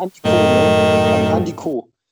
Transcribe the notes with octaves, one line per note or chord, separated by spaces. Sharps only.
F#2 A2 D#3 A3